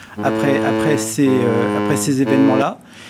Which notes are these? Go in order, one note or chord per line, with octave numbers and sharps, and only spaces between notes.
G#2
A2
G#2
A2